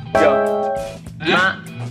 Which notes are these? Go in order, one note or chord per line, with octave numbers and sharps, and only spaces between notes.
G#3 C#5 E5 G5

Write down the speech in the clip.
Ma